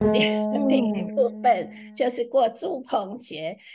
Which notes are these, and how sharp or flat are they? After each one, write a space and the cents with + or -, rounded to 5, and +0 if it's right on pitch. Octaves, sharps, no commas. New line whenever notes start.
G#3 +40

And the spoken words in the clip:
第第一部分就是过祝棚节，